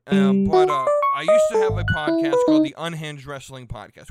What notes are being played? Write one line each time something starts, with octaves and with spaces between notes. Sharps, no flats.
G3
F#4
C6
D5
C#6
D#5
A4
G#1
F#6
E4
B4
D#4